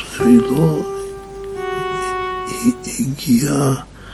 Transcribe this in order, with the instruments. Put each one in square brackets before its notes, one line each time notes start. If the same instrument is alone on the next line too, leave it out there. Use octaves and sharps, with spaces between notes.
[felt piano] G4
[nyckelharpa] F#4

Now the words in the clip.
היא לא היא הגיעה